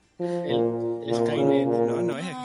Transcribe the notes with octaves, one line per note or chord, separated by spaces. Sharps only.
F3
A#2
A#2
C#3
A#2